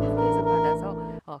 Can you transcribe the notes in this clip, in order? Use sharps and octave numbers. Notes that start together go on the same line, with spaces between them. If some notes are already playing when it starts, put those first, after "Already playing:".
Already playing: A1 A2 E3 A3 D4
A#4
A#4